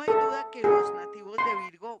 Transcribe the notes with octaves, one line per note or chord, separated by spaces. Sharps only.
A4
G#4
C6